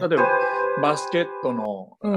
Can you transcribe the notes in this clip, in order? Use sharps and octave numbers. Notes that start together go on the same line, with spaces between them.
G4 B4 C5 G#5